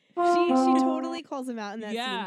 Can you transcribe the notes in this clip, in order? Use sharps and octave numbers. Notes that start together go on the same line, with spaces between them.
F4
C4